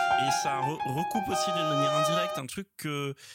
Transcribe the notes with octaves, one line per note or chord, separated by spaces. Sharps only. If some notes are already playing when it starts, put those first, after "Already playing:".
Already playing: F5 G5
G5
G#5
G#5
A5
G#5
G#5
G5
D#5 G5